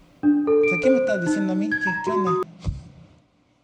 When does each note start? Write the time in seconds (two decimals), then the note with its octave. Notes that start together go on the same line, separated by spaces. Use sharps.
0.23 D4
0.47 A4
0.63 D7
0.83 C5
1.08 F#6
1.27 D#4
1.72 G#6
1.87 A#5
2.07 F#4
2.27 D#6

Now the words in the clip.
¿qué me estás diciendo a mí? ¿Qué, qué onda?